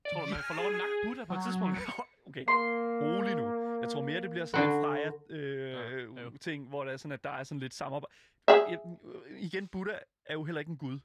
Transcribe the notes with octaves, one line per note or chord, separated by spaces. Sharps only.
D5
F6
G#4
F#3
C#7
A#3 C6
D3 F#4 A4
G#4 E5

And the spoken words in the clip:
Tror du, man får lov at nakke Buddha på et tidspunkt? Okay, rolig nu. Jeg tror mere, det bliver sådan en Freja øh, Ja, ting, hvor der er sådan, at der er sådan lidt samarbejde. Igen, Buddha er jo heller ikke en gud.